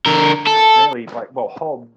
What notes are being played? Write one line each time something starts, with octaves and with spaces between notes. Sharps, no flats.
D3 A#4
A4